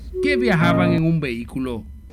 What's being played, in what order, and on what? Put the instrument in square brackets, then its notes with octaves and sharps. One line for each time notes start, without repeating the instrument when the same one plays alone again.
[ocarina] F#4
[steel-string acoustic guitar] A#2 D3 [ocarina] C#4 [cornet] D#5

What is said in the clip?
que viajaban en un vehículo.